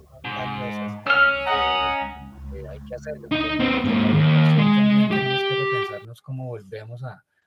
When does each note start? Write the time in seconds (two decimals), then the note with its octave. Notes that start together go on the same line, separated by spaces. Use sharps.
0.25 G#2
1.07 C#4 E6 F6
1.47 D#5 F#5 A#5
3.32 D#4 D#5
3.60 B3 C4
3.84 G#2 A#3
4.14 D#2
4.58 G#3
5.11 G4 G5